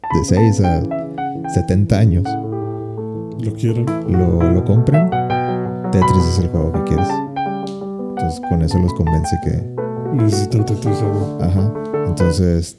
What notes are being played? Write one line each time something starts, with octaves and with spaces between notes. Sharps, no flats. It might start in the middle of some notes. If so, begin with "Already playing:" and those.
A5
C#3 B5
B3
A5
C#3
C#3 G5
E3
E5
C#3
C#3 F#5
E3
G5
E3
E3
C#3
C#3
A2 F#5
A2
G4
A2
A2
A3
E3
A2
A2
A3
E3 E4
A2
F#4
A2
B2 E4
B2
A3
F#3 E5
B2 F#5
B2 G5
F#3
B2
F#3
B2 B5
B2
B2
B3
G3
C#3
G5
C#3 A5
C#3
G5
G3
G3
G3
B3
B3 F#5
B3
G5
C#3
B2 A5
A3 B5
A3 A5
A3 G5
B2
B2
A3 B4
B2
F#4
A3 E4
A3 F#4
B2
F#4
A3
D3 G4
A3
D3
D3
A3
A3
D3 A4
A3
B4